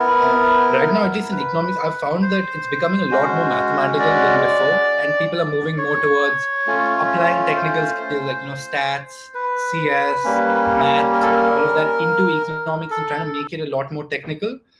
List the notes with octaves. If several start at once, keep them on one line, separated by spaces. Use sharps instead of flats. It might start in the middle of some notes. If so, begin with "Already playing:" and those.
Already playing: B3 E4 A#4
B4
C5
G#3 C#4 F#4
D5
C#5
A3 C#4 F4
C5
B4
G3 A#3 C#4
A#4
A4
A#4
A4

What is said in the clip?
um, right now, at least in economics, I've found that it's becoming a lot more mathematical than before, and people are moving more towards uh, applying technical skills like you know stats, CS, math, all of that into economics and trying to make it a lot more technical.